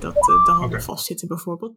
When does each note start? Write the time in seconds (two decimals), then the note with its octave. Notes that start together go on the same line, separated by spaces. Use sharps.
0.16 D5
0.22 B5
0.29 D6